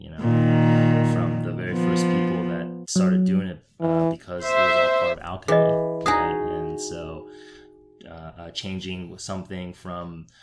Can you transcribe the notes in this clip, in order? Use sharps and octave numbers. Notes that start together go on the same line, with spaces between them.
A#2 D#3
F3 B3
F#3
E3
C5 E5
E3 G#4 D#5
D#4 F#4 G#4 G#5 D#6